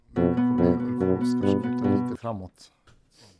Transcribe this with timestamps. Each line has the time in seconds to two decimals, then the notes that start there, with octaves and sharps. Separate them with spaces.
0.16 F2 B2
0.37 B3
0.58 F2 B2
0.80 B3
1.00 F#2 B2
1.21 B3
1.42 G2 B3
1.63 B3
1.83 G2 B2